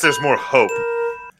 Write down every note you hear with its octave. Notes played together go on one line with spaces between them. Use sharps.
B5 G6
A#4 E7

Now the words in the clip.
There's more hope.